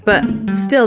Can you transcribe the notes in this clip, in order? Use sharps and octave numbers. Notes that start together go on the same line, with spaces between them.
C#4
A#3
A3
G3